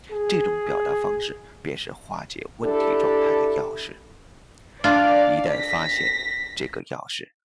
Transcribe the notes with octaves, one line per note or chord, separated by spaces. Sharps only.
G#4
D4 E4 G4 A4
D4 F4 D5 F5
A#6 B6